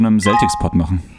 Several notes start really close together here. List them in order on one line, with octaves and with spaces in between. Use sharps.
B6 C6 D#6 G#5 A#6